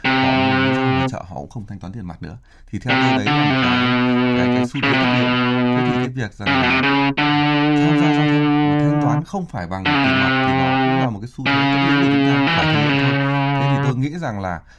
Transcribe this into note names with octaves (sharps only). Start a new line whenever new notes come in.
C3
C3
D3
C3
B2
C#3
C3
B2
C#3
C3
B2
C3
C#3
D3
D3
C#3
C3
C#3
E3
D#3
D3
C#3